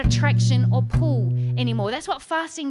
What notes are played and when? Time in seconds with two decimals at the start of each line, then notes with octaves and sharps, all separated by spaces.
0.04 A#2 F#3
0.93 B2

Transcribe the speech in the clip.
attraction or pull anymore. That's what fasting